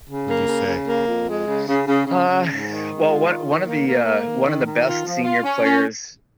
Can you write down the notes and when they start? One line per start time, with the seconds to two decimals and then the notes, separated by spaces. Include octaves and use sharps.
0.08 C#3
0.28 A#3
0.48 C#3
0.67 C#3
0.87 A#3
1.06 F2
1.27 G#3
1.47 C#3
1.67 C#3
1.87 C#3
2.06 C#3
2.26 C#3
2.46 G#2
2.66 D#3
2.86 G#3
3.06 F4
3.25 D#3
3.45 D#3
3.65 A#3
3.85 A#3
4.04 A#3
4.25 D#3
4.45 D#3
4.64 D#3
4.84 F4
5.04 F3
5.24 F4
5.44 C#4
5.63 C#4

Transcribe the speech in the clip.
would you say? Uh, well, one one of the uh, one of the best senior players